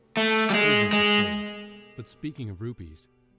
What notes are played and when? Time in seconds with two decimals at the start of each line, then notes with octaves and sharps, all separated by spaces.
0.17 A3
0.50 G3
0.54 G#3
0.93 G#3